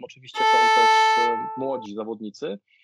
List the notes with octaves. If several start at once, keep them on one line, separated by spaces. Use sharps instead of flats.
A4